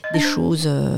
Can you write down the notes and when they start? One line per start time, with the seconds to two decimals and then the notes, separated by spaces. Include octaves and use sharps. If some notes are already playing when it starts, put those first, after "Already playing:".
0.04 D#5
0.14 D4
0.24 C5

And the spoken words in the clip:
choses